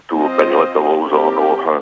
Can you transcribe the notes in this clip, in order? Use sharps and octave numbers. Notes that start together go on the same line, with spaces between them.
C4 F4 C5 D#5
C4 G4 A#4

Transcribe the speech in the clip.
tu bezletovou zónu